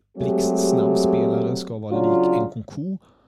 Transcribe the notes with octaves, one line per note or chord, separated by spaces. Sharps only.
F#3 G#3 A3 C4 G4
C#3 F#3 D4 F4